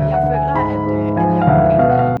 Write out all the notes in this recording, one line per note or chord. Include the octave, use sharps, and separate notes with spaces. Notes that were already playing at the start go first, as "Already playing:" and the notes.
Already playing: D2
F#5
D2
G#5
G#2 B5
G#2
F3 G#5
F5
D2 F#5
B2 F5
F#5
F5